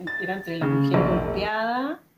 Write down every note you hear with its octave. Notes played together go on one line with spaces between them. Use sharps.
A6
C#3
A#1
E1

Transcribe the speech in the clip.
era entre la mujer golpeada.